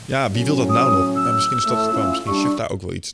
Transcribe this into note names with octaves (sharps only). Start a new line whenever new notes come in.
A2 F#3 C#4
D#6
E6
A2 A3
C#4 E4 F4
G3 D4 C#6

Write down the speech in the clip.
Ja, wie wil dat nou nog? Ja, misschien is dat het kwam. Misschien shift daar ook wel iets.